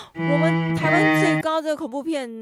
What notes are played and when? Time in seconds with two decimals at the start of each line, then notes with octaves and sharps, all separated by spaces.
0.17 E3
0.80 D#3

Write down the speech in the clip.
我们台湾最高的恐怖片，